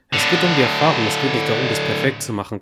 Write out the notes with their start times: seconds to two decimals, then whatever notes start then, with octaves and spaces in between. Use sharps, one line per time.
0.13 A2 D3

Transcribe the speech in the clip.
Es geht um die Erfahrung, es geht nicht darum, das perfekt zu machen.